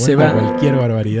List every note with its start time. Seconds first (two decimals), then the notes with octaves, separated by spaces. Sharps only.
0.18 F2 F3 B3